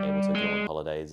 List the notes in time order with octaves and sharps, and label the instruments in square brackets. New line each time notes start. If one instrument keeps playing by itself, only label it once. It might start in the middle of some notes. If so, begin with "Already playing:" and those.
Already playing: [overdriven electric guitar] G3
G#3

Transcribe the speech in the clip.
able to go on holidays,